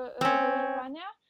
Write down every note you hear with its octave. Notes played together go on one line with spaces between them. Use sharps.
C4 C#4